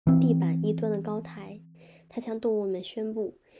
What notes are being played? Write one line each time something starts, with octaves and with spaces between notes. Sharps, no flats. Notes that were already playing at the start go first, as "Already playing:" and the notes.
E3 C4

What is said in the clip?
地板一端的高台。他向动物们宣布：